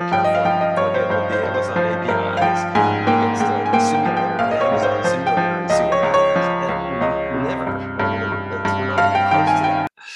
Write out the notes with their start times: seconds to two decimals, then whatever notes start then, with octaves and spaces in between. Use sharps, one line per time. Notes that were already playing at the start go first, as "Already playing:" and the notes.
Already playing: F3
0.12 G2 G5
0.24 D#5
0.35 F5
0.45 F3 G5
0.61 D#5
0.77 G2 C#5
0.94 C5
1.10 G2 C5
1.32 C5
1.43 G2
1.54 C5
1.76 F3 C5
2.08 G2 A#4
2.37 F5
2.42 F3 G5
2.75 G#2 G#5
3.07 A#3 G5
3.40 G#2 G5
3.66 G#5
3.73 A#3 G5
3.94 G5
4.05 F3
4.17 G5
4.39 A#1 F5
4.51 D#5
4.61 C#5
4.72 G#2
4.83 C5
5.04 F3 C5
5.27 G5
5.37 F3
5.70 C#2 D#5
5.92 C#5
6.03 C#2
6.14 C#5
6.36 F3
6.69 C#2
7.01 C#2 D#5
7.34 C3
7.67 G2
8.00 G2
8.32 G2
8.65 G2
8.98 G2 F5
9.15 G5
9.31 D#3 G5
9.47 G#5
9.64 G5